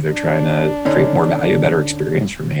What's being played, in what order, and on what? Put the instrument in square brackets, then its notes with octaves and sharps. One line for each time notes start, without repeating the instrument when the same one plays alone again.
[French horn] D4
[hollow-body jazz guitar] D3 C#4 D#4